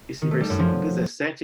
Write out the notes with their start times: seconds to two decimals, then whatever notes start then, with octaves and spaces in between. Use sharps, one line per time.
0.22 D#3
0.31 A3
0.41 G3
0.50 F#2
0.59 F3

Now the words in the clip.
esse versículo 17,